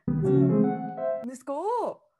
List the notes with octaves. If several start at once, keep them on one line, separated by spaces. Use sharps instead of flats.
C2 D#3 G3 B3
C#3 F3 C#4
E3 G#3 A3 C4 G#4 C5
F#5
C5 E5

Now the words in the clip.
その息子を